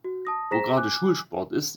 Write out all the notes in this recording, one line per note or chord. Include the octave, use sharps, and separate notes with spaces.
F#4
A5 D#6 A#6
G#4 C5 A#5 A#6 B6 E7
G#5 D6 F#6